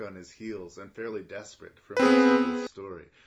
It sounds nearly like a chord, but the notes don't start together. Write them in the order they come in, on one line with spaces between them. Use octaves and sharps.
B4 C4 G#4 B3